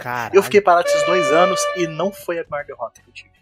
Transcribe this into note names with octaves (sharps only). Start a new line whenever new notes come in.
D5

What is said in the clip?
Caralho. Eu fiquei parado esses dois anos e não foi a maior derrota que eu tive.